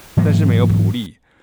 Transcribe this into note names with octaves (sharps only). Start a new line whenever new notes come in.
G#2 E3 F#3 A#3